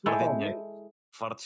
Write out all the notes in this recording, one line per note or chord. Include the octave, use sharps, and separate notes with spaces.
G#3 E4 A4 C#5 G5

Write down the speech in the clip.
perder dinheiro. Fartos